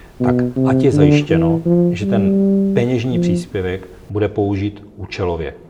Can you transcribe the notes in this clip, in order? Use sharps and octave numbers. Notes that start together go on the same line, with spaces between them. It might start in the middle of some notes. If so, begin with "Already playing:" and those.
B2
C3
D3
E3
F3
G3
F3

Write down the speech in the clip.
tak ať je zajištěno, že ten peněžní příspěvek bude použít účelově.